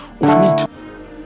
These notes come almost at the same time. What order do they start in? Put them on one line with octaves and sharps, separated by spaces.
D3 A3 E4